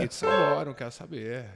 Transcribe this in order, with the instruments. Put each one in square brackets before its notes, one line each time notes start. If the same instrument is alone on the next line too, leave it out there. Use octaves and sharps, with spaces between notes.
[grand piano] A4
C5
C#5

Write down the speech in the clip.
Rick Sambora, não quero saber.